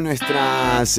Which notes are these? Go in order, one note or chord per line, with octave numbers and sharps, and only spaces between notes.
C4 E4